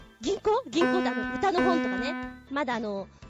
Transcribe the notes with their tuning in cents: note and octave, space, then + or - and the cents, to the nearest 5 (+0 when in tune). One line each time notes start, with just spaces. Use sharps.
B3 +40
B3 +40